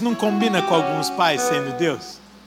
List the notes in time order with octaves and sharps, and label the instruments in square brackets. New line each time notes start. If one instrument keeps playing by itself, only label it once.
[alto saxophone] E4 [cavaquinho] C#5
[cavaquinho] F#4
F#4
G4
[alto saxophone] C#4 [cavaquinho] F#4
[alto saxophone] B3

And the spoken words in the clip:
não combina com alguns pais sendo Deus?